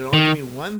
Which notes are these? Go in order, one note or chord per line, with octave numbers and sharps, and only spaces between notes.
D#3